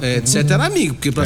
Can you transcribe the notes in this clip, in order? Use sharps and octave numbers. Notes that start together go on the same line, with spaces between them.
C#3
A#2
C3
G#3
D3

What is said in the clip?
É, certo era amigo, porque para é.